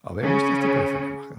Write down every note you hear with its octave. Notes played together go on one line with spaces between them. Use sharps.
C#3 C#4